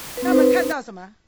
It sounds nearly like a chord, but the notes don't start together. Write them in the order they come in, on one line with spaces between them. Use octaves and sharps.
B4 C4 D#4 C5